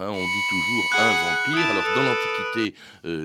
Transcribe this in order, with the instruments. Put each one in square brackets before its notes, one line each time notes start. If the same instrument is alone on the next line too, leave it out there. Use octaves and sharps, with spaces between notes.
[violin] B5 C#7
[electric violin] G#4 F#5 [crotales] F#6
[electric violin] E4 A5 [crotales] D#6 D7
[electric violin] A4 [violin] B4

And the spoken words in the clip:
Hein. On dit toujours un vampire. Alors dans l'Antiquité,